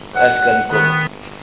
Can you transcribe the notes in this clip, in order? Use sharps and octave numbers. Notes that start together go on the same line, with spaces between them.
F#5
D#3 B3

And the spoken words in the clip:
Ética Nicoma.